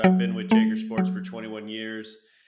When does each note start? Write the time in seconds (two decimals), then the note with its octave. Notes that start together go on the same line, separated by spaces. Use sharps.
0.04 F#3
0.51 A3
0.98 F#3